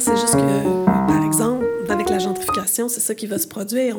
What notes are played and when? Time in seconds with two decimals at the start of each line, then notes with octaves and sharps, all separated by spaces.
0.07 A#3
0.33 C#3
0.65 F#3
0.87 C2
1.08 D#3
1.61 A#4
1.90 F4
2.06 F#4
2.49 D#6